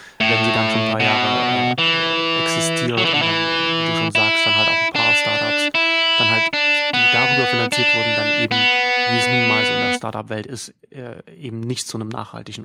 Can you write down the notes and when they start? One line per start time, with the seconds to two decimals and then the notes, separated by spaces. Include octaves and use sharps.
0.20 A2
1.00 B2
1.78 E3
2.97 F#3
3.05 E3
3.14 D3
3.22 E3
4.15 E4
4.96 D4
5.75 E4
6.53 D4
6.93 B3
7.72 D4
8.51 B3